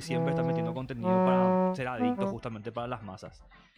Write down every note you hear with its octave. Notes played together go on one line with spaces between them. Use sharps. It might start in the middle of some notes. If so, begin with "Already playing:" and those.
E3
F#3
B3
G3